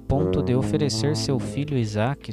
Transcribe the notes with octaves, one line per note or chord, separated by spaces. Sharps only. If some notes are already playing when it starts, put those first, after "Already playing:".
F#2
G#2
A2
G#2